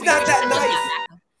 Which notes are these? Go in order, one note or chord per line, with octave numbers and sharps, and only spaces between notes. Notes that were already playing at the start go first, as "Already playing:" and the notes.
G4 B4 D5
A#5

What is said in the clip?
we- not we that nice. that.